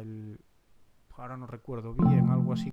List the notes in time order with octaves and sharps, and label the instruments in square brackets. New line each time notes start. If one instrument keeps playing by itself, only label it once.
[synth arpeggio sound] F3
A3
C3